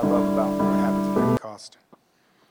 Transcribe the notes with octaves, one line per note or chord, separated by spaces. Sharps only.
D3 G3 E4
D3 G3 E4
B2 A3 G4 B4